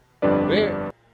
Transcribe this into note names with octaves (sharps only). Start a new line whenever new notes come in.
G1 F2 G3 D4 B4 D5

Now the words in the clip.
Ve